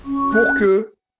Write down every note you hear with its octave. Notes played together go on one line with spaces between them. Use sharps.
C#4 C#6
F#4
F#6
F#4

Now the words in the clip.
pour que